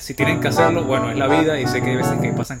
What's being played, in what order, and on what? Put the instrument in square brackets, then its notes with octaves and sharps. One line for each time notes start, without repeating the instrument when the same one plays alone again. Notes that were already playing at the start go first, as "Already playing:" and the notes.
[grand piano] G2 B2 [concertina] A3
[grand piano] A2
[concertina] D4 G4 B4 E5
[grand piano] G2
[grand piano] G2 [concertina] A3
[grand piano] G2
[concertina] D4 G4 B4 E5
[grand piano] G2
[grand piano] G2 B2 [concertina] F#4
[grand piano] B2 D3
[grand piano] C#3 E3 [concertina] A4 C#5 F#5
[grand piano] E3 G3